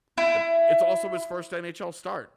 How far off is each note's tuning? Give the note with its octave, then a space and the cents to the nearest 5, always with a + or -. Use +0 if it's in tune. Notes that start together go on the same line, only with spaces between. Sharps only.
E4 +20